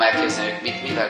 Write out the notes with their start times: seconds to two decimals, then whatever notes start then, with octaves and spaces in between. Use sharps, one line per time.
0.13 C4 D#4 E4 G4 A#4 B4
0.29 F3
0.67 F#3 F5
0.87 D#3 F3 A3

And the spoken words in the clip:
elképzelni, hogy mit, mivel